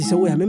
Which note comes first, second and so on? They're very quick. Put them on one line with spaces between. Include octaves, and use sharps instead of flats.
G#3 E4 F#3